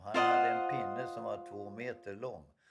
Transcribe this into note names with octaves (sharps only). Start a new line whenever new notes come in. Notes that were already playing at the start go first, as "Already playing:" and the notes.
F4 C5 D#5 F#5